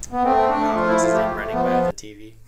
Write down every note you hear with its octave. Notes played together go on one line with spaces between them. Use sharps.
B3
A3 C4
C4
A3 D4
F3 F4
E4
A3 F4
G4
A3
A3
F3 B3
B3